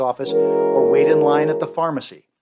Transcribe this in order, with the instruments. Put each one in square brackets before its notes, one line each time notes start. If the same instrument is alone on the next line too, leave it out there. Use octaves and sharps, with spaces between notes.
[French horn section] E3 G#3 C#4 F#4 A#4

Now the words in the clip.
office or wait in line at the pharmacy,